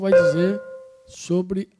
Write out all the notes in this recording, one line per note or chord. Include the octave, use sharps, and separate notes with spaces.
C5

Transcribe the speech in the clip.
vai dizer sobre